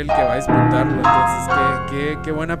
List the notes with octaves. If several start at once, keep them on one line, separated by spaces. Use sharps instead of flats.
D#5 F5 G5
A#1 B2 D#3
F5 A#5 C6 D#6 E6 G#6
C5 F#5 C#6 F6